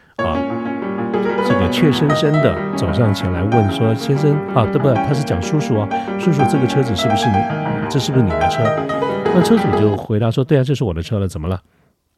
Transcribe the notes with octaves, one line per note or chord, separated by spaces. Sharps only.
A#2 C#5
C#4
A#2
C#4
G3
A#2
G3 G#4
G3 A#4
B4
B3 C#5
B2
B3
E2
D#3 D#5
D#3
E5
G3
G3
C#4
G2
C#4
C#4
C#3
E3 G5
C#3
C#3
A#3
G3
G3
G3
G3
E3
C#4 G5
A#3
A#3
G3
A#3
C#4
A#3 G5
G3
G3
A#2 G5
C#4
C#4
A#3
A#3 E5
G5
A#3 G#5
A#3 G5
D#3
G#2
D#2
G#3
D#3
G#3 E5
G#3 G5
E5
D#3 D#5
C#3 G#4
C#3 D#5
B4
G3
E2 G#4
E2 G#4
G3 G4
E3 G#4